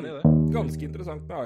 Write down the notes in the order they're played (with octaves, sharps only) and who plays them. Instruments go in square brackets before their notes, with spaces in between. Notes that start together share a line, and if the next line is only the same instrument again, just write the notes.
[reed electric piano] D#2